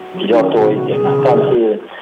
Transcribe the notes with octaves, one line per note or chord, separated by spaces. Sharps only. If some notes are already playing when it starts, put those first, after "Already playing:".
Already playing: F#4
F#3
D#4
D#3 C#4
B2 F#4
C#3
F#4
B2 G#4
C#3
D#3
F#3